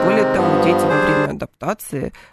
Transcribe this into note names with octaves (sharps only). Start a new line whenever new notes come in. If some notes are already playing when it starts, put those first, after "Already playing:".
Already playing: C3 D#3 G#3 C4
G2 F3 B3
G3 D4 G#4 C5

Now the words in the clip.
Более того, дети во время адаптации